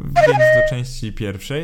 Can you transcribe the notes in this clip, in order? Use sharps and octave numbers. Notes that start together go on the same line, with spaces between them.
F5
D#5
B4
G#5
D#5